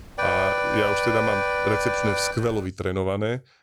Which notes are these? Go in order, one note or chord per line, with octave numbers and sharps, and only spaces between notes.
B4 D5 G5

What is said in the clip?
a ja už teda mám recepčné skvelo vytrenované